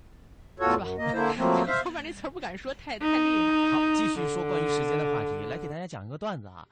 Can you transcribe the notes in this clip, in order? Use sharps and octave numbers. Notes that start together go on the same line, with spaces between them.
E2 A2 F4 F#4 A4 C#5
F#2
A#3 D#5
D3 A#3 E4 C5
F3 F#3 A3 A#3 C4
C5 E5 F5
D#4
D3